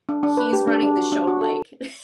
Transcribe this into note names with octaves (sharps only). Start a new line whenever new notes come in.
D4
D4
B4
G4
D4
D4
F#4
D4
F#4
A4